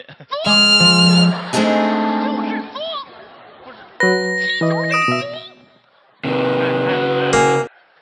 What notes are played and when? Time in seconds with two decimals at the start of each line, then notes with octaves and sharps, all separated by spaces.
0.46 G#3 F6
0.80 F3
1.53 G#3 A3 C4 D4 D#4 G#4
4.00 F#3 B4 A#6
4.61 E3 D#5
4.91 D#6 D7 E7
5.08 B2 E5
6.25 C3 D#3 B4
6.89 C#3 F#4
7.33 A#3 G#5